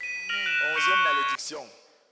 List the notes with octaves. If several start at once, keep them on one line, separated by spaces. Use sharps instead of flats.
B6 D#7
F6 A#6 D7 F7 F#7
F#6 D7 E7
C#6 G6 B6 C#7 D#7 G7
G#6